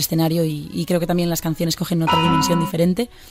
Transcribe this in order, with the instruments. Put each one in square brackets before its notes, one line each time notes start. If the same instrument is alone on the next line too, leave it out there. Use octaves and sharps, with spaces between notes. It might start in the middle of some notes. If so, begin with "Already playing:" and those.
[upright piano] A#5 B5 F7 [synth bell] E6 F#6 D#7
[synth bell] G3 C4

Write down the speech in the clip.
escenario y, creo que también las canciones cogen otra dimensión diferente